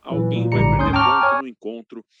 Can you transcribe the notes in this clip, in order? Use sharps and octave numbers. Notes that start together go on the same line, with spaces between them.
A#2 E3 F#3
A#2
A#1 G#2 D3 G3 A#5 C#7
D2 G#2 C#4 C6 D#6 G6
G5 A5 A#5 C#6 D6 F6
C#5 G#5